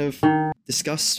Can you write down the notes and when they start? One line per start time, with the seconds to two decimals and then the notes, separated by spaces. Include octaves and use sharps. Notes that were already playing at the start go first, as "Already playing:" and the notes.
0.23 D#3